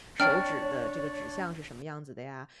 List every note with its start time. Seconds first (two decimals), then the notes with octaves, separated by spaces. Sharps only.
0.20 D4 C#5 G5 F6